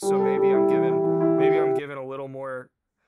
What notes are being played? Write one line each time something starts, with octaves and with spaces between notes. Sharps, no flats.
G3
A4
G3
E4
E3
E4
E3
E4
G4
B4